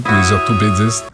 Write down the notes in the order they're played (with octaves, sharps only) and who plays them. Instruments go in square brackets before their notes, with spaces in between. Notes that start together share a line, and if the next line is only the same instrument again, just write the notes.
[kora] E4 F#4 [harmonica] C#5 E5 [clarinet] D#6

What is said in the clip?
puis les orthopédistes.